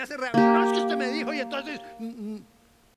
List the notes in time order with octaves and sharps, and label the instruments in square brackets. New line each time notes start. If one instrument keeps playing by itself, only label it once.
[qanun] A#3 G4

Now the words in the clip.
hace reaccionar. No, es que usted me dijo y entonces... Mm, mm.